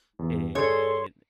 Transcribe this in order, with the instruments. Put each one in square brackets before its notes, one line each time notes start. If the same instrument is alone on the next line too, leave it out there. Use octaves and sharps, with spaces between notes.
[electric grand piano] E2
[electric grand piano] G#4 A4 D5 [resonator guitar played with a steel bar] C#5 [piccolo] C6